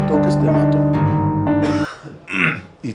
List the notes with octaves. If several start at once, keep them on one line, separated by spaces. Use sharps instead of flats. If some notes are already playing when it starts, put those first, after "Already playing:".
Already playing: D2 D3 G3
D4
D4
D#4
D4
G#1 G2 D#3 A#3 D#4
D4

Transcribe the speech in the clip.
toques te mato y